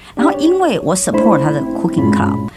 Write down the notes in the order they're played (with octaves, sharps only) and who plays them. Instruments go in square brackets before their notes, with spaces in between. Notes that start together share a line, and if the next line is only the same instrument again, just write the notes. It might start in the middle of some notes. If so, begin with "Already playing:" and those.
[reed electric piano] D4 G4
C#5
A3 D4 E4 C5 B5
C4 E4
G2 A#2 G#3 C#4 F4 B5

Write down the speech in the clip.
然后因为我 support 他的 cooking club，